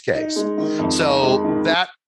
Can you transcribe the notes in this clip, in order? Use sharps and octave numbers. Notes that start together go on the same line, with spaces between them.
D#4
G#3
D#3
F2
D#4
G#3
D#3